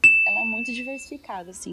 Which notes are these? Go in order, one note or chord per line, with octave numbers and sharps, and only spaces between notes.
E7